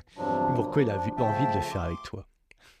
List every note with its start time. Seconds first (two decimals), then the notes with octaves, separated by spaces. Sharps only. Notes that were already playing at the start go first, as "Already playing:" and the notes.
0.17 E2 G2 C3 F3 F#3 D4
0.60 F3 A#3
0.87 F3 D4
1.17 C#3 F3 A3 E5 G5 A5
1.71 C6 D6